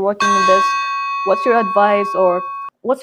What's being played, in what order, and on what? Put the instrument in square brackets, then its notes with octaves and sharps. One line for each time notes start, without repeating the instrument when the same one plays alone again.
[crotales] C#6 G6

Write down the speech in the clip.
working in this. What's your advice? Or what's